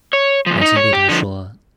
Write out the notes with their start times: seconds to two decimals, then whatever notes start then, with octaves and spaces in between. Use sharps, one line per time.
0.13 C#5
0.46 D2 F3
0.61 D#4
0.76 C#5
0.93 G4
1.08 D3 F3